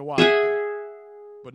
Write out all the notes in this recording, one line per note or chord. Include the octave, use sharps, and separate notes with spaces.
G#4 E5 F#5 G#5